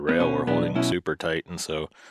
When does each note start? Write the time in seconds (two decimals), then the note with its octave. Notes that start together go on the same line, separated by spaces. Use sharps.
0.09 B3
0.20 B2 C#4
0.47 B1 B3 D4
0.75 B2 C#4 E4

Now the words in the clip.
rail were holding super tight, and so